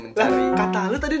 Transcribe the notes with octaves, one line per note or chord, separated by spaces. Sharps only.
C4 F#4
F#3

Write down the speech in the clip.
Lah, mencari kata lu tadi